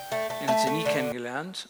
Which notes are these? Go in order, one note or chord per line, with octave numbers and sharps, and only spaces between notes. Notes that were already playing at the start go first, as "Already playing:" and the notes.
Already playing: G5
A3
A3
A3 E5 A5
A3
D3